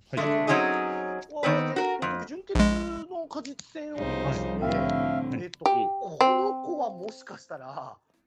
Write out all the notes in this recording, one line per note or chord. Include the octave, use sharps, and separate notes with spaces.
D3 G#3 A3 D4
F#3 C4 C#4 D#4 G#4 D#5
D#3 B3 C4 B4
F#4 A#4
F2
A#1 G#3
C2 C#3 F3 G3 D#4 C5
A2 D3 C4 E5 F5
G4
C4